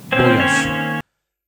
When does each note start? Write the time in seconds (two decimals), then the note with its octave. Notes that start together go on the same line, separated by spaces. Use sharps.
0.12 D#3 A#3 C4 C#4 C5
0.40 C#4 C#5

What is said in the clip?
బోయాసు